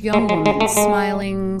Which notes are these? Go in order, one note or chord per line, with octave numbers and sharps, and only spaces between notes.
G#3
G#3
G#3
A3
G#3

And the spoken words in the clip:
young woman smiling